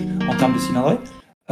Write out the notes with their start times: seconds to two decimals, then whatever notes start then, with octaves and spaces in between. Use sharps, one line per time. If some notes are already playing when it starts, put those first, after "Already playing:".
Already playing: D#2 D#3 F#3
0.20 A#3
0.31 A#3
0.39 C4